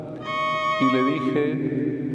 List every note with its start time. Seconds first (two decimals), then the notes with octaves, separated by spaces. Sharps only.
0.23 D#5 C#6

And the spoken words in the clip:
y le dije,